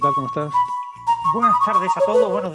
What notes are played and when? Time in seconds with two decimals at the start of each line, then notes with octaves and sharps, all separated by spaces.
0.02 C#6
0.54 B5
1.07 A#5
1.25 C#6
1.42 D#6
1.53 B5
1.60 C#6
1.73 C#6
1.87 A#5
2.00 C#5
2.13 B4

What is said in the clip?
tal? ¿Cómo estás? Buenas tardes a todos, buenos